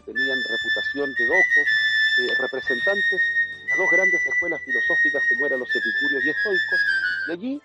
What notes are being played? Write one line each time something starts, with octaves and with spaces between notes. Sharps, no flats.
A6
A#6
B6
A#6
A6
A#6
B6
A#6
A6
G#6
A6
A#6
G#6
A6
G#6
G6
F#6